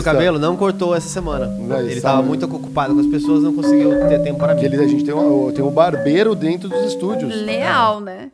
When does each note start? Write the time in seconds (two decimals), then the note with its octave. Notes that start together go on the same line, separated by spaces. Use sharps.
0.16 D3
0.55 G3
0.93 D3
1.32 G3 C5
1.70 D3 A#4
2.09 C4 C5
2.48 D3
2.86 D4
3.24 D4
3.63 D4 C#5
3.80 C5
3.91 C#5
4.01 E3 D5
4.40 E3 D5
4.78 D4
5.17 D4 D5
5.55 E3
5.94 A#3 C#5
6.32 F#3
6.71 C#4 B4
7.09 A#3 C5
7.48 F#3 C#5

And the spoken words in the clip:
o cabelo, não cortou essa semana. Aí, ele estava muito ocupado com as pessoas, não conseguiu ter tempo para mim. Ele, a gente tem um, tem um barbeiro dentro dos estúdios. Leal, né?